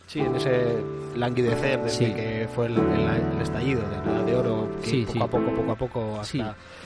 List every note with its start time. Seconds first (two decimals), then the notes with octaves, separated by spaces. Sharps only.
0.17 D3 A3 E4 G4
1.46 B2 A3 D4 F#4
2.75 E2 D3 F#3 A3 E4
4.04 D3 F#3 A3 E4 G4
5.34 E3 A3 C4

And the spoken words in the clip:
Sí, en ese languidecer desde Sí. que fue el, el- el estallido de la Edad de Oro, que Sí, poco sí. a poco, poco a poco, hasta...